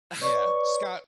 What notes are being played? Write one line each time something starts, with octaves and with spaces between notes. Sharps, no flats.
B4 C#5 D5 C#6